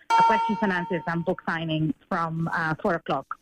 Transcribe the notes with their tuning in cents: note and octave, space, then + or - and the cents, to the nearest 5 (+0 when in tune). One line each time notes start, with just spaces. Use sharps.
A#4 -35